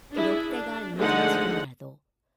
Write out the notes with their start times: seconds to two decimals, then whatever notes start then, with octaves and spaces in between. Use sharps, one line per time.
0.13 D4 E4 G#4
0.51 D4
0.97 D3 F3 G#3 A3 D#4 F#5